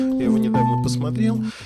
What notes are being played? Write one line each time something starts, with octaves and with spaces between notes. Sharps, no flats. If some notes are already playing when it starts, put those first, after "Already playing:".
Already playing: C4
A3
B2 A5
B2
A3